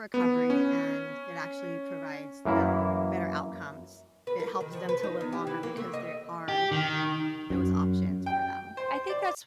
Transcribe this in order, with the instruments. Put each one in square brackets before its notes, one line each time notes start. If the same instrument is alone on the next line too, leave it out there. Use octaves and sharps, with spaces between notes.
[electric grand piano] B3
C#4
[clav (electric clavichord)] F#2 E3 A#3 E4
[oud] B4
A#4
D#3
F3
B4
D#4
E2
G4
E3
A#3
A3
D#5
[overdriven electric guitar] G4
D#3
[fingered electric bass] F#2
[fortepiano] G5
C5
D5